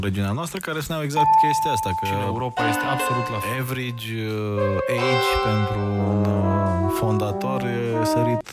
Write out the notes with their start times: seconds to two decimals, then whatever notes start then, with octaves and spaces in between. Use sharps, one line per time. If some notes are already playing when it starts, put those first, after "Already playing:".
1.17 A5
2.57 B3 D4 C5 F#5
2.99 C5
4.56 C5 C#5
4.98 G4 C5 F#5 E6
5.98 G#2
6.43 E4
6.82 F#4
7.27 G3
7.93 D#4